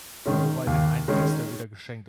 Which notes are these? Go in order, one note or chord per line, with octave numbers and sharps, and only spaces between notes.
D#3 G#3 C#4
D#2
D#3 G#3 C#4